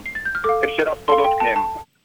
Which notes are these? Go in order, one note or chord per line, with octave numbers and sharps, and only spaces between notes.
C7
A6
G6
F6
A4 F5 D6
A4 F5 C6
G5
A5
A5